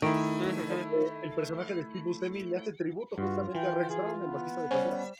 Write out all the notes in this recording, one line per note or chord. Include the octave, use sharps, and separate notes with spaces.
D#3 A3 E4
G2 F4 F#4
E3 G5
F4 G#4
B3
G3 C#4 C5 G#5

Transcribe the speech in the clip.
Eh, el personaje de Steve Buscemi le hace tributo justamente a Rex Brown, el bajista de Pantera.